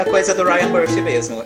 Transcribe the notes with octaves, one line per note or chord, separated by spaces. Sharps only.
E4 A4
D4 D#4
D#3 A#3 F#4 G#4
A#2 E4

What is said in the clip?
a coisa do Ryan Murphy mesmo.